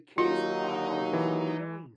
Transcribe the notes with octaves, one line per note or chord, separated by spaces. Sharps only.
D#2 F#3 D#4 F4
E3